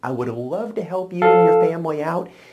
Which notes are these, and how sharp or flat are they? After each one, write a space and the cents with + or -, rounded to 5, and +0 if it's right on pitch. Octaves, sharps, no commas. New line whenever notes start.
F3 +0 A4 +0 F5 +0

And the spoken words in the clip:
I would love to help you and your family out.